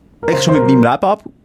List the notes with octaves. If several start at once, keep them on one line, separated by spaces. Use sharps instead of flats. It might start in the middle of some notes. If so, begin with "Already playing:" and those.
A#4
C#3 C5
C5
A#4
F#3